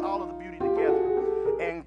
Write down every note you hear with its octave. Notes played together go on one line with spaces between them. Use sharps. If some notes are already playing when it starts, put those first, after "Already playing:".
Already playing: D#4 F4
F4 G4
A4
F#4 G#4
G#4
G4 A4
G#4 A#4